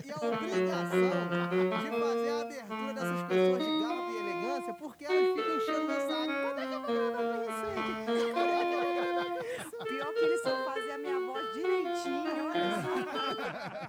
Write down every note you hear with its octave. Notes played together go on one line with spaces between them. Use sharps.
A#3
A3
F#3
F3
F#3
F3
F3
F#3
A3
A#3
A3
F3
F#3
D#4
F4
F#4
A4
D#4
C#4
D#4
C#4
C4
A#3
A#3
A3
A3
A#3
F4
A4
A#4
C5
A4
F#4
A4
F#4
F4
F4
D#4
F4
F#4
A4